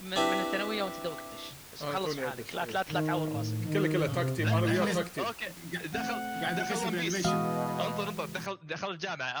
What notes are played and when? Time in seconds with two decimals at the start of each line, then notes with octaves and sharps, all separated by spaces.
0.16 C4 D4 E4 G4 B4 C5
2.92 D#3
3.30 A2
3.69 D#3
4.11 C3
4.41 A2
4.72 G#3
5.94 A3 C4 F#5
7.25 B2 E3 G#3 F#4 D#5 F5 D#6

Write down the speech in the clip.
من, من الثانوية وأنت دوك تدش. بس آه، خلص حالك. لا إيه. لا لا تعور راسك. كله كله tag team أنا وياه tag team okay. دخل قاعد دخل One Piece انطر انطر دخل دخل الجامعة.